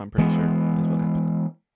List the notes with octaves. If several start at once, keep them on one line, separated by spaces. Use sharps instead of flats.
E3 G#3 B3